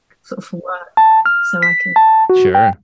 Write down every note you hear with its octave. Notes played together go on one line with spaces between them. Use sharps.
A5
F6
B6
A5
F#4
G5